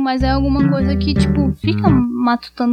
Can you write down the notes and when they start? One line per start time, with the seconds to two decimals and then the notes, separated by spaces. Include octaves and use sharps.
0.20 C2
0.59 D3 F3 B3 C#4
0.79 E2 G3
1.16 D#2 D3 F#3 G3
1.64 G#2
1.86 A#1 A2 D3 G3